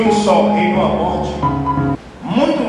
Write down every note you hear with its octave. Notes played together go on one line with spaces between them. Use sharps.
G#3 G#5
G#3
D2
D2
C#3 B5
B5
C#3